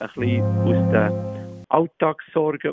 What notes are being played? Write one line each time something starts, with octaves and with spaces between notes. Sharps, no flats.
G#2 F3 C4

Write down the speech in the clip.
ein bisschen aus den Alltagssorgen